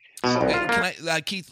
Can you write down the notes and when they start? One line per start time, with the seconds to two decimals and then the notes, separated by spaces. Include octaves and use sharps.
0.24 B2
0.41 C2
0.54 F4
0.69 A#3